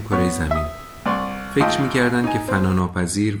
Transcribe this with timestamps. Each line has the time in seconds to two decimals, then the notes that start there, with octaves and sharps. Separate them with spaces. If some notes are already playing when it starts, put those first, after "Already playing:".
0.12 B3 C#5 C#6
0.51 E5 D#6
1.06 C2 D5 C6 C#6
1.60 G#1 F4 D#5 G5 A5
2.24 D#4 G#5
2.48 C4